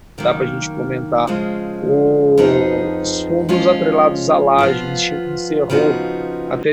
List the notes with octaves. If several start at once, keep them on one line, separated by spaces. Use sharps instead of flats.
F#2 D#3 A#3
C#3 F3 G#3
F2 F3 B3 D#4 G#4
F3 G#3 C#4 F4
F3 B3 F4
C#3 F3 B3 D#4 F#4